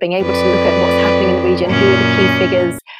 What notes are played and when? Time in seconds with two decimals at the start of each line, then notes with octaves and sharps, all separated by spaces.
0.22 F2 B4 D5
1.67 F#2 A#2 C#4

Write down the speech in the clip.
being able to look at what's happening in the region, who are the key figures,